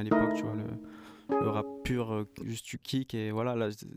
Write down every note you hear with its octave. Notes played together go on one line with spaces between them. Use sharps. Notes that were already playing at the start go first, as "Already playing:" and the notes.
A3 D#4 E4 A#4 D#5
C#4 G#4